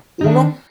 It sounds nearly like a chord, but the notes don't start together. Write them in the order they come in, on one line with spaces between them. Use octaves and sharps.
D#4 D#3 D4